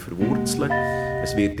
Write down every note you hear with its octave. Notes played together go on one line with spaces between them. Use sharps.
C3 G#3 A#3 G4 F#5
D#5 F5 B5 A6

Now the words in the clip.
verwurzeln Es wird